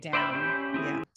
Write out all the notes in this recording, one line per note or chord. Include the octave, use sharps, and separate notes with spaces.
C5 D5 E5 G5 B5
C#4 G4 G6
C4 E4 G#4